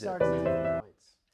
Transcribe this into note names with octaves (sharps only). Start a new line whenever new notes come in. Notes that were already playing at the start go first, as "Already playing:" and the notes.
E2 C3 E3 B4 D5
C5 E5
E5